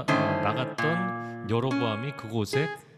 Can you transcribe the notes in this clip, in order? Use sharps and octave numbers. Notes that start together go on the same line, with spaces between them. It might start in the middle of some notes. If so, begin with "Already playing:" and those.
D3 D#3 A3 C#4 E4 C5
A#2
C#4
G#4